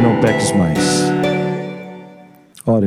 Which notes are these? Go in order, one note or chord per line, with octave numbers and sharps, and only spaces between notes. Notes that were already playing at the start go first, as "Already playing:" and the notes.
Already playing: D2 C3 E3 A3 D4
E5
D3 F#3 B3 D4
D5